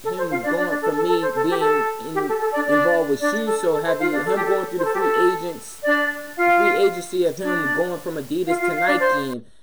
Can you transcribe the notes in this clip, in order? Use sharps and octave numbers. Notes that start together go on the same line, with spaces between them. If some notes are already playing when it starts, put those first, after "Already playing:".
A4
C5
F4 F5
D4 D5
D4 D5
D4 D5
A4
A4
A4
C5
A4
G4
A4
G4
A4
A4
D4 D5
D4 D5
D4 D5
A4
A4
C5
F4 F5
D4 D5
A4
G4
A4
C5
A4
G4
A4
D4 D5
F4 F5
D4 D5
F4 F5
F4 F5
F5
D4 D5
C5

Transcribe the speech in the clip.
Him going from me being in involved with shoes so heavy. Him going through the free agents, free agency of him going from Adidas to Nike and